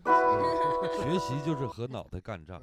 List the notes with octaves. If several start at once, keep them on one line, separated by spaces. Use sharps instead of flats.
E4 F#4 B4 D5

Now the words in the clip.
学习就是和脑袋干仗。